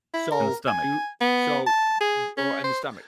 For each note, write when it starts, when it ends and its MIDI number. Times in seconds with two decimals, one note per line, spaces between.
0.14 0.28 64
0.32 0.55 70
0.67 1.07 80
1.21 1.60 59
1.67 1.96 81
2.01 2.28 68
2.38 2.61 61
2.64 2.81 72